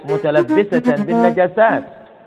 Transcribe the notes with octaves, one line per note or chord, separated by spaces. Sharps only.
G#4
F4
D#4
B3
B3
G#3
A#3
C#4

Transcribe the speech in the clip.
متلبسة بالنجاسات